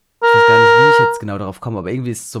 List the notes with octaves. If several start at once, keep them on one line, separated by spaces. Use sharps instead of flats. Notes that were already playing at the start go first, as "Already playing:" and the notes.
A#4